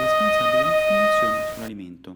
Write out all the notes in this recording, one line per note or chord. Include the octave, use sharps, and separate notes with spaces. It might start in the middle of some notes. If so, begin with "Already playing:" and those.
Already playing: D#5
D#5